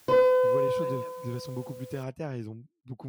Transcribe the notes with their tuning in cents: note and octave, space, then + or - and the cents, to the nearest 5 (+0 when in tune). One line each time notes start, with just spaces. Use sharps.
B4 +45